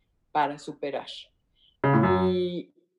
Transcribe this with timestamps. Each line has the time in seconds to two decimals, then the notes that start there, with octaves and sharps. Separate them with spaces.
1.84 C#3
1.93 A2
2.03 F#2